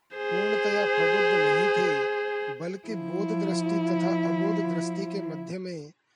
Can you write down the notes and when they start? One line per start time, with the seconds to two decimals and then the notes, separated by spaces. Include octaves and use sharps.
0.17 G#4 C5
2.87 F3 E4